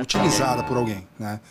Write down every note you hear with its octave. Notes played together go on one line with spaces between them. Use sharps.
D#2 D3 F3 F#4 G#4 A#4 A5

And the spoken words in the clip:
por Utilizada por alguém, né?